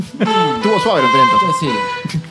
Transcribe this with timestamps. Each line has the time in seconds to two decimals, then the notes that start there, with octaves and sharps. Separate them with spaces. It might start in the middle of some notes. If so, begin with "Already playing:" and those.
0.25 A4
0.61 B4
0.97 C5
1.67 B4